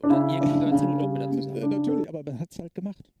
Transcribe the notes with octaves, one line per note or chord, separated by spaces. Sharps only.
D4
C#3 E4
D4
C#3
G3
C#3
D4
A4